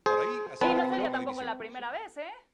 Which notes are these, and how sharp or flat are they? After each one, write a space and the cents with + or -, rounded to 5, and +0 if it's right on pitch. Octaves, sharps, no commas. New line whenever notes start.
G#4 +30 C5 +0
C4 -35 B4 -10 A5 -35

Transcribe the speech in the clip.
Por ahí. y no sería tampoco la primera vez, ¿eh?